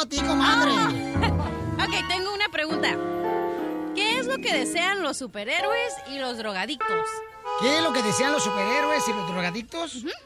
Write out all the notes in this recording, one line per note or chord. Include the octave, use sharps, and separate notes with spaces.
C#2 C#4 E4 G5 C7 D7
A#1 F2 G#2 E3 B3 C#4
D#2 E4
A#5 C#6 F#6
G#2 F3 G#3
G4 A4
D#4 G#4 B4
D1 D#7
D#3 G#3 D#4
C#5 G5 G#5
A4
G#4 B4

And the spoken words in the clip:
a ti, comadre. Ok, tengo una pregunta. ¿Qué es lo que desean los superhéroes y los drogadictos? ¿Qué es lo que desean los superhéroes y los drogadictos?